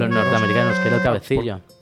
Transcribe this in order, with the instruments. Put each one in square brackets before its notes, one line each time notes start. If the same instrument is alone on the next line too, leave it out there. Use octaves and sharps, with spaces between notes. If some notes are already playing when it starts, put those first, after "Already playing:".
Already playing: [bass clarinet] F#3
[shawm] C#5
[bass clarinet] F#3
[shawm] C5